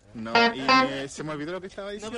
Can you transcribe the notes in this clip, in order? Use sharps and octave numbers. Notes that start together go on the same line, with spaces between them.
A#3
C4